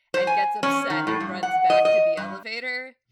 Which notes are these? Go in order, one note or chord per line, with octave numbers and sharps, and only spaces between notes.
C5
G#5
C#4
D#3
A2
G2
F#5
D#5
D#5
G2